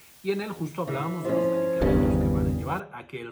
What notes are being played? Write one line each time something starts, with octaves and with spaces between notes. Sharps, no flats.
E3
F3 C#4
G#1 E2 G2 C#3